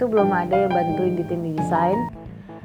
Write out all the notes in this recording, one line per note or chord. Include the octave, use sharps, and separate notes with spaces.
G2 F3 G5
F5
G5
G#2 D#3 G3
F2 D3 F3 G#5
A#5
A#5